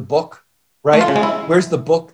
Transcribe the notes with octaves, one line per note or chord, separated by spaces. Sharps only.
A3
F4
C#3
G#3
E4